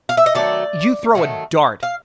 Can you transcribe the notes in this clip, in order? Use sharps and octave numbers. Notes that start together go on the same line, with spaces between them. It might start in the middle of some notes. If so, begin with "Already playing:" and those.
F5
E5
D#5
D#3 F#3 A3 D5
D#3 F#3 A3
F5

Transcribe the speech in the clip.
You throw a dart